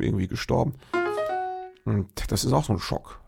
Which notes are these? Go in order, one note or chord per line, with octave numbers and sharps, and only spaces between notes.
F4
G#4
D#5
F#4